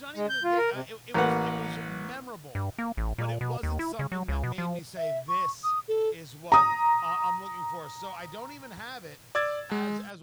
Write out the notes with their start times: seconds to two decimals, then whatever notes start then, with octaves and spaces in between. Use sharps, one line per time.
0.16 G#3
0.30 G6
0.44 F4
0.58 A#4
0.73 C3
1.14 A1 A#3 B4 F#5
2.55 G2
2.78 A#3
2.97 A1
3.18 A#2
3.41 B2
3.63 D#2
3.79 E4
3.99 C#3
4.12 F#3
4.28 C#2
4.44 B2
4.58 F3
4.97 E5
5.29 C#6
5.64 D#6
5.88 A4
6.52 A#5 D#6
9.35 D5 D6 E6 G#6 A6
9.71 G#3